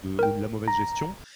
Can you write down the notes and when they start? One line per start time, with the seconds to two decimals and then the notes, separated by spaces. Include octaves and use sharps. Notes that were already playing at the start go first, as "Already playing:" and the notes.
0.19 A#4 G5
0.68 A#5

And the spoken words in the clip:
de ou de la mauvaise gestion.